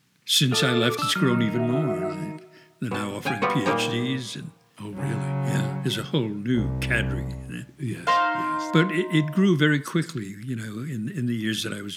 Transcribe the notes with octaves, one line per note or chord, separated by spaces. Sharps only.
F4 A4 D#5 A5 D6
D4 E6
D#3 F#3 D#4 F6
F#4 E5
B2 A5
F5 G5 G#5
G3 B3 F4 F#4
A#2 G3 A#3 D#4 G5 A#5
C#3 F#3
C2
D#4 C5 F5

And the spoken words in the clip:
Since I left, it's grown even more. They- They're now offering PhDs, and oh, really? yeah, there's a whole new cadre. Yes. Yes. But it, it grew very quickly, you know, in, in the years that I was,